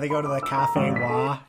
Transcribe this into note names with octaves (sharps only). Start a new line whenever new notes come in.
B5
D6
E6
A#5
G#1
B6
A4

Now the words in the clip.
they go to the Cafe Wha.